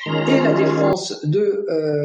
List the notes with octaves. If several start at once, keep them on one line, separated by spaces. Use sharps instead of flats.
C6
D#3 G#3 C#4 F4 A#5